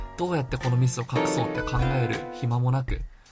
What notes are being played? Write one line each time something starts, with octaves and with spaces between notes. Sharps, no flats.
F3
C3 E3 F#3 D#4 F4 A4 A#4 C#5
B4 F#6
B3 C4 F4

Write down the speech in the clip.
どうやってこのミスを隠そうって考える暇もなく、